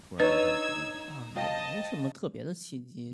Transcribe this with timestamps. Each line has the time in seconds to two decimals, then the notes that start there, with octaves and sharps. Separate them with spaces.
0.20 D4 D#4 B4 C#5 E6 G#6
1.36 C5 D#5 F5 G5 A5